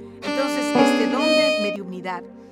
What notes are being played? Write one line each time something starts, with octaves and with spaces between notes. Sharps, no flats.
D4
B3 C#4 G#4
D#5